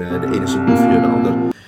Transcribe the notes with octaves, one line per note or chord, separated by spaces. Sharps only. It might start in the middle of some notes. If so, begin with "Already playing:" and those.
Already playing: A4
C2
C2
C2
A#2 A#3
C2
C2
F3